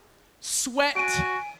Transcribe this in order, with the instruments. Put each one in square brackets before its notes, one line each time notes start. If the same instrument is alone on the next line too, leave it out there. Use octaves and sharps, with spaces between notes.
[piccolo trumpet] F#4 [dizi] G#5 [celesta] D7 D#7